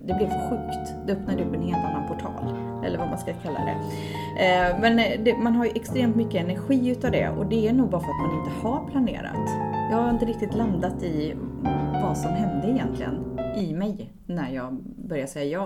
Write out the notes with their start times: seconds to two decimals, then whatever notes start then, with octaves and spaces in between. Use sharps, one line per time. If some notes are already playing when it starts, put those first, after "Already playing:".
0.10 D#2 D3 F#3 A3 F#5
0.31 F#5
0.39 F5
0.69 F#5
1.26 F2 C#3 F3 A3
1.73 G#5
1.84 G5
2.42 A#2 G3 A#3
2.99 G5
3.48 A#5
3.58 G2 D#3 G#3 A5
4.14 A#5
4.44 A5
4.72 E2 C#3 E3 A3 G5
5.31 A#5
5.88 A2 E3 G#3
7.04 D#2 D#3 G3
8.03 A#5
8.11 B5
8.19 F#2 D3 F3 A#3 C6
9.34 G#2 D#3 F#3 A3 A#5
9.47 A5
9.60 G#5
9.73 A5
9.92 G#5
10.50 C#2 B2 F#3
11.65 D2 D3 F#3 A#3 G5
11.94 F#5
12.23 F5
12.81 C2 B2 G3
13.38 E5